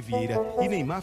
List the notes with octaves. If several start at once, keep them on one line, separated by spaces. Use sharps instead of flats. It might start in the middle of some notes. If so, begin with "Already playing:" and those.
B3
A3
B3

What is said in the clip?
Vieira e Neymar